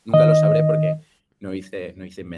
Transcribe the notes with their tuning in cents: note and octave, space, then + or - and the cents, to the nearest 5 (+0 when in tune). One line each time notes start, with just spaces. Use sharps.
D#3 +0 D#5 +0